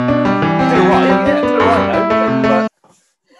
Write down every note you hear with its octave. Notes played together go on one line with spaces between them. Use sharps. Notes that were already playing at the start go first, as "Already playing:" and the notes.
Already playing: B2
D4
G3
E3
C4
F#3
C4
G3
D4
B3
F#2
G3
E4
A3
C3
A3